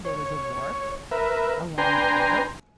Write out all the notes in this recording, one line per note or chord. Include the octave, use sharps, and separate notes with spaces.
C#5
A#4 B4 E5
D4 B4 G5 G#5 A#5 C6